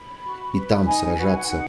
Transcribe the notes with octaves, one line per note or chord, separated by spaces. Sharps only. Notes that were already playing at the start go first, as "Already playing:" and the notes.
Already playing: B5
F#4
B4
D#4 G#5
F#4 B4 F#5
G#5
F#5
D#4 F#5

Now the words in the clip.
и там сражаться